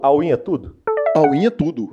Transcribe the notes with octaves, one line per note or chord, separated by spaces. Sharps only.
A4
D5
E5
F#5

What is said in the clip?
A win é tudo? A win é tudo.